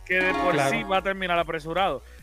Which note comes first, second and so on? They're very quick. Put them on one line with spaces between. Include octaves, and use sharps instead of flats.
D#4 C#4 G#4 F4 C#5